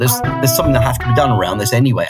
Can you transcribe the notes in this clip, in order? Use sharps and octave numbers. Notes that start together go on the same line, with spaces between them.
B3
B2 D3 C4 E4
E1 D#2
F#4